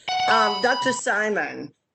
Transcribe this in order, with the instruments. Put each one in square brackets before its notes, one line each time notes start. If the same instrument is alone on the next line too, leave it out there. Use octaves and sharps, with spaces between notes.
[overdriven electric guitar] F#5
F#5
B5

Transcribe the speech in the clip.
um, Dr. Simon.